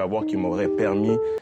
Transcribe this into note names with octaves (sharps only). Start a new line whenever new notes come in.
D#4
G4
A4